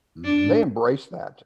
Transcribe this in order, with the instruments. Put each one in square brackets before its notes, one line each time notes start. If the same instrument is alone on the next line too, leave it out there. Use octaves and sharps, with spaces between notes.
[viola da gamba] D4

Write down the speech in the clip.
Mm-hmm. They embrace that.